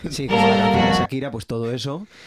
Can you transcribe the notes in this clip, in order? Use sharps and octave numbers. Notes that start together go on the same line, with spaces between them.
G3 A#3 A4 A#4
F2 F#3 F#4